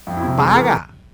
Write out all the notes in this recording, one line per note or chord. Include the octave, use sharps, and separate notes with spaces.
F2
E4
C3 F4
G#3 G#4
E3 A#4